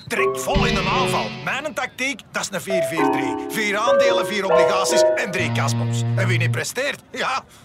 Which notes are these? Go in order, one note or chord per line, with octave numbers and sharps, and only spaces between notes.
C3 G4 C#6
C3 D#3 A3 A#3 B5
F#3
E5
C#4 D#4 F4 G#4 A5 C6
C#5 C#6 D6
F4 F#4
B4 D#5 E5 G#5 A#5 C6
F4 F#4 C5 D#5
A#2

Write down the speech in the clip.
Direct vol in een aanval. Mijn tactiek, dat is een 4-4-3. Vier aandelen, vier obligaties en drie kasbons. En wie niet presteert, ja,